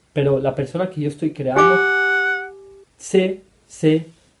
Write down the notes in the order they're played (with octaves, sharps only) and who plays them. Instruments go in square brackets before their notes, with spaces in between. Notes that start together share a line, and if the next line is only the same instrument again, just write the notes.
[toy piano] G4 G#5 D6 [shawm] F#5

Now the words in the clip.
Pero la persona que yo estoy creando, sé, sé